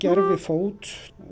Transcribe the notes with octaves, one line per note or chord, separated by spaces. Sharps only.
D4
F4
G4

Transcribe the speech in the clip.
gerfi fót